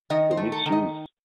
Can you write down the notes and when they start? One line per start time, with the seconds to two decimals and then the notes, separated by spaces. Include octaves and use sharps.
0.10 D#3 D#5
0.31 C5
0.37 A3
0.52 A4
0.66 D#3
0.72 D#5